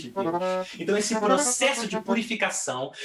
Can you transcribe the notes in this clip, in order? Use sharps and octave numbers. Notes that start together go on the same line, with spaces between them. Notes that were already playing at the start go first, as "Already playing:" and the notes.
G3
E3
F3
F#3
A3
G#3
C4
D4
B3
B3
A#3
A3
G3